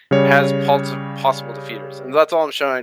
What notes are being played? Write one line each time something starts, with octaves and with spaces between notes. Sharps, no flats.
C#3 G3 C#5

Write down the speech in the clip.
has pulse of possible defeaters, and that's all I'm showing.